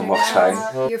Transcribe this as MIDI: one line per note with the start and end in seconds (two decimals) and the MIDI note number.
0.14 0.28 82
0.30 0.49 59
0.50 0.69 57
0.71 0.87 48